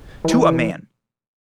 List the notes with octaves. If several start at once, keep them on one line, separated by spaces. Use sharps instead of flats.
E3